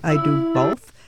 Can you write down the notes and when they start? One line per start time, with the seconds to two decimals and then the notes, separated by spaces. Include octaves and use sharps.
0.10 E4 E6
0.55 G4 A6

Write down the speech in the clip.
i do both